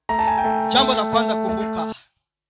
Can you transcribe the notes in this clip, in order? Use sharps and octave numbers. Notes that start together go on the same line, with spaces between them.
A3 A#5
A5
G#5
G5 A5
A3
A3
A3
A3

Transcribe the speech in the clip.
Jambo la kwanza kumbuka